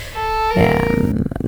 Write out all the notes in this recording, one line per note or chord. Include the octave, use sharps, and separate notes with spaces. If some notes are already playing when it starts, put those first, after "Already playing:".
A4
A#4